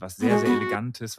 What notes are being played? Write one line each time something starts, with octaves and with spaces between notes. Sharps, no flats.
B3
G#3 F#4
B3 F#4
F#4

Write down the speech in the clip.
was sehr sehr elegantes,